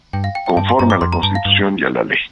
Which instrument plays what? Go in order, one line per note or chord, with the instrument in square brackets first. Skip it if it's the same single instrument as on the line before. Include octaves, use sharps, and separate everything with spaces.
[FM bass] G2 [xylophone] G5
[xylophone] F5
G5
G5
[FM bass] G2 [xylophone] A5
[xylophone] C6
[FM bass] G2 [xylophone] A#5
[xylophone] D6
[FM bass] F2 [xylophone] C6
[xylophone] A#5
[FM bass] G2 [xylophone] A5
[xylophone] F5
[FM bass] G2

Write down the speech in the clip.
conforme a la Constitución y a la ley.